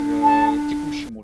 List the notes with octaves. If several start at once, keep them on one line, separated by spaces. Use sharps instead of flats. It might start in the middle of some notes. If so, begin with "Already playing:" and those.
Already playing: D4
A5